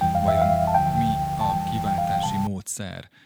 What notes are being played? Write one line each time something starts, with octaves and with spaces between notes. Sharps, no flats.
F2 E3 G3 G5
F5
E5
F5
A5
D2 D3 F3 G5
A5
G1 F2 E3 G3 G5
G5
F5
G5
C3 G3 A5